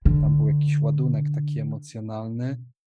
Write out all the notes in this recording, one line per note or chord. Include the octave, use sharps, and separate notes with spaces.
D3